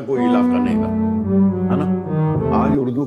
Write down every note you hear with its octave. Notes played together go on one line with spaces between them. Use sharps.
F#2 B3
A3
G2 G3
F#3
D#3
E2 C3 A3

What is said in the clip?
کوئی علاقہ نہیں تھا۔ ہے نا؟ آج اردو